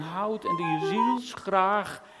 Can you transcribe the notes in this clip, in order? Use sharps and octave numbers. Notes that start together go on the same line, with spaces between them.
C6
G5 G#5
G4
A#5 B5